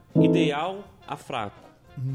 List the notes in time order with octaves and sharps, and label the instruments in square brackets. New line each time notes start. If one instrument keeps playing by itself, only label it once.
[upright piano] E3 C4 D#4 A4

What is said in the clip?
ideal a fraco.